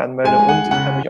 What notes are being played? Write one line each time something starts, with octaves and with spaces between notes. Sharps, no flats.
G#3 G#5
F#5
C#3 F#5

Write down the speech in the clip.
anmelde. Und ich kann mich